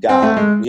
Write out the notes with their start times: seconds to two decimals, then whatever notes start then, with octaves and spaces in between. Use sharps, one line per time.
0.09 C4
0.22 A3
0.37 G#3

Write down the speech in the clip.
God. We